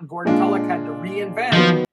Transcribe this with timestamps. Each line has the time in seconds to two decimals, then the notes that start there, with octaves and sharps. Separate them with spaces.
0.25 A#2 G#3 D4 F4
1.53 D#3 F3 F#3 B3